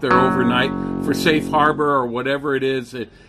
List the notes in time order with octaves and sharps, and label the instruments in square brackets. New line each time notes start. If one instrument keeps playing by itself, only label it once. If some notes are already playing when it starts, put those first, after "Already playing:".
[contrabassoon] F#1 [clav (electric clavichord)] F#3